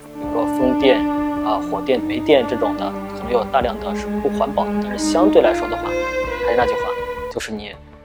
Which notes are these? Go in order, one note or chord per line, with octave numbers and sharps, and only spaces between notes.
D4
D#4
D4
G3
G#3
G#3
D#4
F4
C5
B4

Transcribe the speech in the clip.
比如说风电、啊火电、煤电这种的，可能有大量的是不环保的。但是相对来说的话，还是那句话，就是你